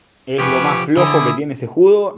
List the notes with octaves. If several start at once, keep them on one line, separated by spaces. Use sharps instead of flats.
F3 G4 B4 G#5 C#6
D3 E4 G#5 D#6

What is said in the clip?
es lo más flojo que tiene ese judo.